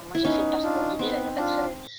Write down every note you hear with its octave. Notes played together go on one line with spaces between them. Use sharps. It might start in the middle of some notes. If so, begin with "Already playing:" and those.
E4
B3 C#4 D#4
D4 F4
B3 C4
D4 F4